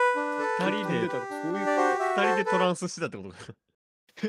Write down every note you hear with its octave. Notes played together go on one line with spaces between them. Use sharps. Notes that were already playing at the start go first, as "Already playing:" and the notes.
Already playing: B4
D4
A4
D4
G4
G4
D4
G4
D5
F#4 C5
F#4 E5
A4 C5
A4 B4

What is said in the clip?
2人で、飛んでたとかそういうこと。二人でトランスしてたってことか。